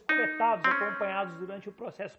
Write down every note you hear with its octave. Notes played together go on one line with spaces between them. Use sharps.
D#4
C4
C#4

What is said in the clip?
coletados acompanhados durante o processo